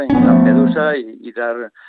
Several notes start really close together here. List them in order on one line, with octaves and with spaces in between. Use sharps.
C#4 B3 F3 A3